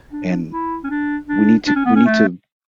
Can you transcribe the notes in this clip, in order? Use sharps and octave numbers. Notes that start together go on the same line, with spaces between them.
D4
E4
C#4
D4
D4
D4
C#4
B3
C#4
A3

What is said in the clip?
and we need to we need to